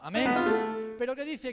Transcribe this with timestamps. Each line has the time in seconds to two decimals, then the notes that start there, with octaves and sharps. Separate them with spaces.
0.15 D#4
0.25 B3
0.36 F4
0.46 A3